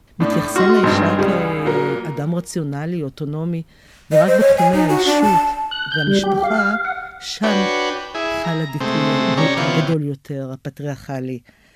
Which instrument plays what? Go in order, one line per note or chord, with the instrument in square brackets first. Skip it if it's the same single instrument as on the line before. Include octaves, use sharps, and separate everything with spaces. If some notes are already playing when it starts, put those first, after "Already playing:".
[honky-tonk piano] A2 D4
[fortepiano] F#4 [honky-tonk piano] D#5 C6 F6
[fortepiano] G#1 G2
[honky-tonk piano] C#2 G#4 [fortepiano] G3
[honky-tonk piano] A#2 F#3 A#4
[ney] D#5
C5
C#5
G#5
D#4
F#4
D4
A5
[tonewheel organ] F#6
G6
G3
G4
F5
F5
F5
F#5
[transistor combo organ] D4 F#4 B4 C#5 G5
E4 G#4
A#5
C3 G#3 A3 C4
C#4 G4 C#5 D5 A#5
C3 E3 B3 F4 C#5 G5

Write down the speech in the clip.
מתייחסים לאישה כאדם רציונלי, אוטונומי, ורק בתחומי האישות והמשפחה, שם חל הדיכוי הגדול יותר, הפטריארכלי.